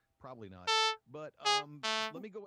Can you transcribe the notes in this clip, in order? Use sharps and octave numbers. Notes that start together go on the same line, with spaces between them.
A4
G#4
A3